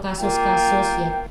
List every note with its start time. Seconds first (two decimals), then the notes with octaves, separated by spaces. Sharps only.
0.20 A#3 F4 G5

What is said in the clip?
kasus-kasus ya